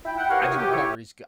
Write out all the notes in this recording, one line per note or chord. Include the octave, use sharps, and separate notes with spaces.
E4 G5
E5 F#5 G5
G4 A#4 B4 C#5 F5 F#5
D#2 C3 F#4 C#5 D#6
G4
E4 A4 C#5